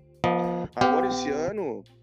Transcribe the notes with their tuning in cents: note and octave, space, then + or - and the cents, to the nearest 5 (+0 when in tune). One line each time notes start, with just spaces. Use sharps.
F3 +0 B3 -45 D#5 +0
B3 +45 G4 +0 F5 +20